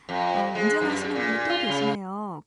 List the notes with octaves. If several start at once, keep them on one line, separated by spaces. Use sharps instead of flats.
F2
G#3
F#2
A#2
F4
C#3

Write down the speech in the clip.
어, 운전하시는 분이 또 계시네요.